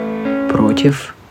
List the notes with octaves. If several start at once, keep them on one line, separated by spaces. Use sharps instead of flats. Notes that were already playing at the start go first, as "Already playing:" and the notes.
Already playing: A3 B4
C#4